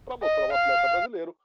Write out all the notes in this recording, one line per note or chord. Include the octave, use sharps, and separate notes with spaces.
D#5
F5